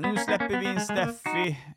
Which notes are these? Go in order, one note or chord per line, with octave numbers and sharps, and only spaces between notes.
B3
A#3 C#4
B3 D#4
A#3 C#4
B3
B3
G#3
G#3
B3
A#3
D#4 F#4